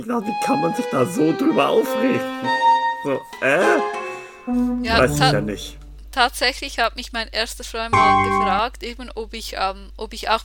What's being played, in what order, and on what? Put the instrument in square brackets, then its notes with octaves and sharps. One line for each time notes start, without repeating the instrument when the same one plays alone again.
[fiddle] G#5
B4
G4
A#4
C4
A#5
[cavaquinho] B5
F4 G#4 C5 D5
G#5
F#4 C5
[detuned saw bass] B3
D2
D3
[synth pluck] G2 G4 G5 C6 C#6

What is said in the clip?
ich gedacht, wie kann man sich da so drüber aufregen? So, äh? ja Weiß ich ja nicht. tatsächlich hat mich mein erster Freund mal gefragt, eben ob ich, ähm, ob ich auch